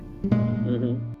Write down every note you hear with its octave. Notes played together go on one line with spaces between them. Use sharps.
G3
A#2 G#3